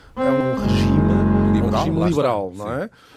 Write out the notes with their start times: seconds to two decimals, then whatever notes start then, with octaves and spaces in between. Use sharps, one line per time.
0.18 C4
0.60 F#1 G#3